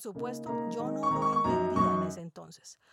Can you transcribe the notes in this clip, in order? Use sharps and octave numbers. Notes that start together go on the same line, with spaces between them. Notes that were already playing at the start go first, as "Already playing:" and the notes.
C#3 A#3 D#4
C#3 A#3 D#4 A#5
D#3 G#3 D#4
C#6
D#3 G#3 D#4 A#5
C#6
C#6
F#2 F#3 D#4 A#5
F#2 F#3 D#4 C#6